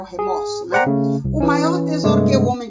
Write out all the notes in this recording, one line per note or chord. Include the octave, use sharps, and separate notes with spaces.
G#4
C5 D5 F#5 G5 A#5
C#3 A3
C2
E3 C#4
G2 C3 G#3 A3